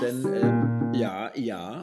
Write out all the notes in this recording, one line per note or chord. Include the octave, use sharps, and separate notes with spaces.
G3
A#2
A#2
A#2